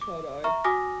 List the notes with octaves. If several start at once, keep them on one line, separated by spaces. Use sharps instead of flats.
D6
E5 A#5 C#6 F6
F#4 G#5 D6 D#6 F6 A#6